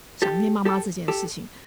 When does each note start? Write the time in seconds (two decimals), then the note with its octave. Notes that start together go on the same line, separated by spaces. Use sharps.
0.22 G4 A4
0.65 G4 A4
1.08 G4 A4